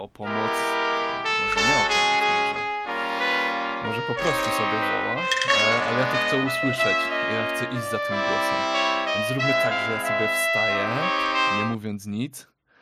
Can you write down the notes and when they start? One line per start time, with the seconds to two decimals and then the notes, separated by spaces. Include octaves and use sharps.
0.25 G#3 B3 E4 G4 A#4
1.23 A4
1.55 G#3 C#4 F#4 A4
1.88 G#4
2.20 G#4
2.54 G#4
2.85 G3 A#3 C#4 F4 A#4
3.19 B4
3.84 A#4
4.16 C4 D#4 G4 C#5
4.82 B4
5.14 C5
5.47 G#3 B3 D4 C#5
5.79 D5
6.12 D#5
6.45 E5
6.77 A#3 C#4 F4 E5
7.10 D#5
7.75 D5
8.08 G3 C4 E4
8.73 C#5
9.06 D#5
9.38 G#3 C4 E4 E5
9.70 F5
10.04 E5
10.68 C4 D#4 G4
11.02 C#5
11.34 C5